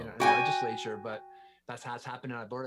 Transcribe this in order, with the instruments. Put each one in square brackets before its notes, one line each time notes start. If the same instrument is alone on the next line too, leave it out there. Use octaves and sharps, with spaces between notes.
[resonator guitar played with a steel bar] F#4 G5 G#5